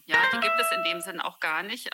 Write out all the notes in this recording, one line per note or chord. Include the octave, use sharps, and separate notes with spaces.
A#4
C5
A#3
E5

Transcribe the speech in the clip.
ja, die gibt es in dem Sinn auch gar nicht.